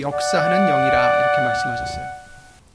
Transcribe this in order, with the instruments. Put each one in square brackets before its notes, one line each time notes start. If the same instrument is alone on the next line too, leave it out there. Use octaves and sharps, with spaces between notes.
[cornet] D5 [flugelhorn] F#5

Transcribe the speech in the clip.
역사하는 영이라 이렇게 말씀하셨어요.